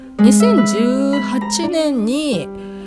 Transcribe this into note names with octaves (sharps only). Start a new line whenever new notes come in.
G#3
E5
B4
B5
A#5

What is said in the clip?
2018年に、